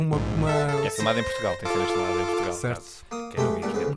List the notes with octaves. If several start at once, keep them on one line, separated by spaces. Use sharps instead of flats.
A#1 G#2
A4 E5
A4
C5 A#6
F4 A4 D6
A#3 D#6
G#3 A3 G4 B4 G5
C#2 A#2 G3 F#5 D6
F2 C#3 B3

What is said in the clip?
uma. uma... É filmado em Portugal, tem cenas filmadas em Portugal. Certo. caso Queiram No- ir ver por